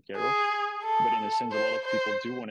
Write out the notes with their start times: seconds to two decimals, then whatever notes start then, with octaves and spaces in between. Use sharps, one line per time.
0.16 G#4
0.84 A4
1.52 C5
1.85 C5